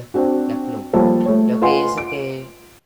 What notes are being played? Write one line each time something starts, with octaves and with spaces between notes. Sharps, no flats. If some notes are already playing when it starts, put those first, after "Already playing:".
C4 D4 F#4
F3 G3 A#3 A4 C5 C#5
A3 C#5
F4 B4 D#5 F#5 G#5 C6
D7